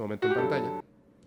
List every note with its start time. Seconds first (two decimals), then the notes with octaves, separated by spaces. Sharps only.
0.22 F#4
0.30 G4
0.38 G2 F#3 A4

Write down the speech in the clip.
momento en pantalla.